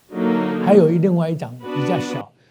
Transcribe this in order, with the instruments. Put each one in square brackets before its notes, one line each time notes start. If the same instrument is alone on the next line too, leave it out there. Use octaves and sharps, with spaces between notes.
[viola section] D3 F#3 A#3 D#4
B3 D4 F#4 B4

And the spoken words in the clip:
还有一另外一档比较小，